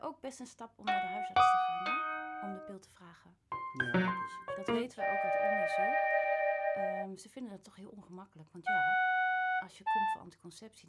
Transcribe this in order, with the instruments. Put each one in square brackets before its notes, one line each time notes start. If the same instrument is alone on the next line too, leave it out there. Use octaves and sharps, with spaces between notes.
[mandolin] F#4
[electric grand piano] F#5 D#6 [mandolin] D6
[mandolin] D#4
[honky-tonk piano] C6
G6
F#3
C6
C#5
A#3
[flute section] D5 D#5 G5
[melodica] F#5
A5